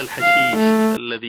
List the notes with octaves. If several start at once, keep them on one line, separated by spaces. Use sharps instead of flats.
F5
A3